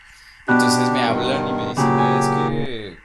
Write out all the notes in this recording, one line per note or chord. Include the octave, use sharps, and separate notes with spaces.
B2 D4 G4 F#6
G2 D#3
A#2 C#3 F#3 G4
G#5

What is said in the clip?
Entonces me hablan y me dicen, güey, es que